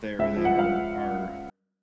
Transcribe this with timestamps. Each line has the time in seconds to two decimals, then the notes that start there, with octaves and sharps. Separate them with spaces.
0.19 C#2 E5
0.36 F3
0.45 F#5
0.55 F3 F5